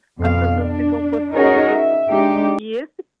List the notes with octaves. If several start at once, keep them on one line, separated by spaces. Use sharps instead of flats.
F2 B2 F5
D4
C#4 D#4 F#4 G#4 A#4 C#5
E5
G#3 D4 D#4 G4